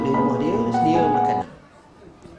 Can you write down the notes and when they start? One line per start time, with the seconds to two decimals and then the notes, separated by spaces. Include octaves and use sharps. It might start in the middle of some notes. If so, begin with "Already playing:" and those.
Already playing: A#2 B5
0.14 G#3 B3 B5
0.54 A#2
0.74 F#5
0.94 G#3 B3 G#5
1.14 F#5